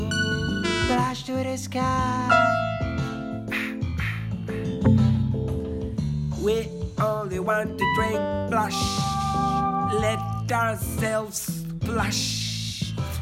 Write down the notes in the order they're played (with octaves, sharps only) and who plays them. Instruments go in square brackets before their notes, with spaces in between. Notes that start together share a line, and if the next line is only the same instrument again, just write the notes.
[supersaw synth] F#6
[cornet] E4 [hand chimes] F4 F6
[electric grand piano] E5 F5 E6 F6
[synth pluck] G2 C3 A3
[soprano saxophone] B5
D4
[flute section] G5 D6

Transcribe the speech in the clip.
Flash to the sky. We only want to drink blush. Let ourselves blush.